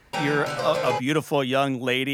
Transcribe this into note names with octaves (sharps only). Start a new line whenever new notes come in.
E3 A3 G5 A#5
D3 F5 F#5
C5
D3 D#3 A3
G#4 B4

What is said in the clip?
You're a, a, beautiful young lady.